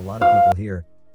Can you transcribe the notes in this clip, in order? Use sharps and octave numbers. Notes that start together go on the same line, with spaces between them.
F5